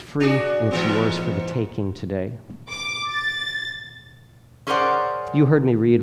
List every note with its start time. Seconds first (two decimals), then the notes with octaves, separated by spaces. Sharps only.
0.20 D4 F#4 G#4
0.71 G#2 E3 B3
2.69 D6
3.09 A6
4.67 C#4 G#4 A#4 C5 D5 F#5